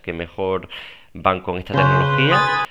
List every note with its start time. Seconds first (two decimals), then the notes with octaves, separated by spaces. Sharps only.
1.74 C#3 C#4 B4 C5
2.30 G#5 B5 C6 D#6 A6